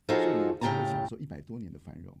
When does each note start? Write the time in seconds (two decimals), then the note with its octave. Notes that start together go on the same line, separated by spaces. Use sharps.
0.09 F3 D#4 F4 F#4 G#4 A4
0.61 A2 C#3 G4 G5 A5 A#5